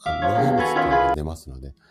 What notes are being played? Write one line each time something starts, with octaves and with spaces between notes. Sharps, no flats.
E5 F5 D6
F3 C#5
E2 G2 A#3
F#4 A4 B4 G#5 A#5 C#6
D#3 C#4 E4 F4 E5 F#5
E4 F4 G#4 B4 B5